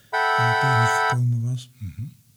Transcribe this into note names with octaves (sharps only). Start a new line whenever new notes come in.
A4 E5 F#5 G5 B5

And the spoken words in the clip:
eh, tegengekomen was.